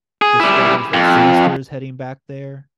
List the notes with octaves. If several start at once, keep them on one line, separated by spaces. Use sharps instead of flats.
G#4
G3 E4
F2